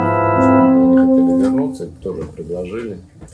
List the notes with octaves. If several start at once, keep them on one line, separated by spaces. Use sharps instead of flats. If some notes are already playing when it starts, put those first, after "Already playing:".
Already playing: G#2 F3 B3 E4
C4